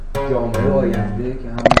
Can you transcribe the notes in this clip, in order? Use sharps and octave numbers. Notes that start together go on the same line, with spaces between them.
C#3
G2
G#2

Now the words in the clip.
جامعه آینده که همون